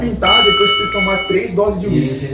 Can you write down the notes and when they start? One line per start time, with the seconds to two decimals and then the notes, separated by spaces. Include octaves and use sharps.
0.24 E6 C#7 F#7
0.57 E6 C#7 F#7
0.90 E6 C#7 F#7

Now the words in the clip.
pintar depois que você tomar três doses de Isso, uísque.